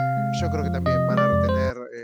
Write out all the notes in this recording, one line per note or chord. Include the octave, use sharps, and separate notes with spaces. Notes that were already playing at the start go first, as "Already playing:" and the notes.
Already playing: C3 F5
G#3
F2
F3
C3 D#5
G#3
D5
F2
C5